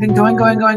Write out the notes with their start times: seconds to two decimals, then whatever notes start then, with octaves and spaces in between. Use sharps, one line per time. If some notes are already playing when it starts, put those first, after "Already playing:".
Already playing: B2
0.09 A#2 F#4
0.24 A#3
0.39 A#2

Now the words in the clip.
been going, going, going,